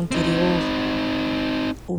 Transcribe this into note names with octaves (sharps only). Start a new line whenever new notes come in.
C4 D#4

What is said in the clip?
anterior, o